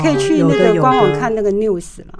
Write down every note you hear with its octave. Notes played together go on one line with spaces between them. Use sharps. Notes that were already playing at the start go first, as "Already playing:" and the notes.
G4
G#4
G#4